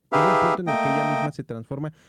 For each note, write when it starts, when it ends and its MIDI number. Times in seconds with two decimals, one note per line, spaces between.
0.12 0.54 63
0.12 0.54 67
0.12 0.54 68
0.12 0.54 71
0.12 0.54 76
0.12 0.54 77
0.67 1.26 57
0.67 1.26 58
0.67 1.26 75
0.67 1.26 79